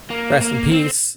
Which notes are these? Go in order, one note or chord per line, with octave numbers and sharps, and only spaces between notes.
A#3
A#3
C4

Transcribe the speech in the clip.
Rest in peace.